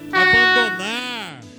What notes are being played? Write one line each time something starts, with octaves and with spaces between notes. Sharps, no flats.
F#4